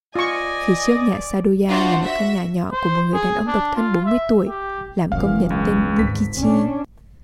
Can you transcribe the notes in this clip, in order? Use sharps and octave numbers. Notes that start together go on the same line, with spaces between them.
F4 D5 D#5 G#5 C#6
D4 F4 F#4 C5 E5 F#5
F#4 E5
C5
G#4
D4
F4
E5
G4
E1 F#2 E3 F#3 F5
C#2
G#1 D2 B6
A#2 C#4 D4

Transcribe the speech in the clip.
Phía trước nhà Sadoya là một căn nhà nhỏ của một người đàn ông độc thân 40 tuổi, làm công nhật tên Bunkichi.